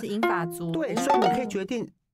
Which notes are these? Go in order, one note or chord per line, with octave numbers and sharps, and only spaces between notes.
F4
F3
F#4 A5
A#4 F5 F#5